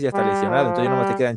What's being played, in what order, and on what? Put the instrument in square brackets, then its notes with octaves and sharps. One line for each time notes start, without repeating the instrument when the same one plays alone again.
[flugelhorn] G3
F3
G3